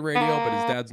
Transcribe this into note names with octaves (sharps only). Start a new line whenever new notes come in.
B3
A#3